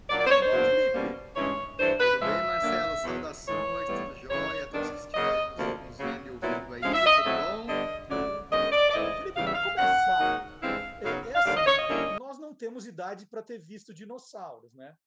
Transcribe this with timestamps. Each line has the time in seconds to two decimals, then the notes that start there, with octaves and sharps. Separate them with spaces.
0.09 A#2 F#3 A#3 D4 D5
0.20 D5
0.26 C5
0.31 C#5
0.41 C5
0.51 E2 B2 F#3 A#3 D4
0.93 B2 G3 A#3 C#4
1.35 G2 E3 G#3 C#4 C#5
1.78 G2 E3 A3 D4 C5
1.99 B4
2.20 C#3 F3 G#3 E5
2.62 D3 F#3 A#3 D4
3.03 E2 B2 F#3 B3
3.46 A2 E3 G#3 C#5
3.88 A2 E3 G3 B3
4.30 F#2 C#3 E3 A3 C#5
4.72 G2 D#3 G3 B3 D4 D5
5.14 C#3 F#3 A#3 D#5
5.57 D2 C3 F3 A#3 D4
5.98 C#3 F#3 A#3
6.40 A#2 F#3 B3 E4
6.82 D2 C3 F3 G#3 C#4 F5
6.94 E5
7.06 D#5
7.17 E5
7.25 A2 F#3 A3 C4
7.67 D3 G3 B3 D#5
8.09 F2 D3 F#3 A3 C#4 D5
8.51 F#2 D#3 G#3 B3 D#5
8.72 D5
8.89 D5
8.93 G#2 E3 A3 C4 E4 D#5
9.35 E2 C#3 E3 G3 F5
9.44 E5
9.54 F5
9.77 F#2 D#3 F#3 A#3 F#5
10.19 G#2 D#3 F#3 A#3 D#4
10.61 G2 E3 G#3 C4 E4 F5
11.04 F#2 C#3 F#3 B3 D#4 F5
11.35 F5
11.45 D#2 D3 G3 A#3 D4 F5
11.56 D#5
11.66 C#5
11.78 D#5
11.88 D3 G3 A#3 C#4 E4